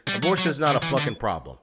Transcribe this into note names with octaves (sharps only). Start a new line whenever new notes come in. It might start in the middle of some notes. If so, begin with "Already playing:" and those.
G3
F#3
F#3
D3
E3
D3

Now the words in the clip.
Abortion is not a fucking problem.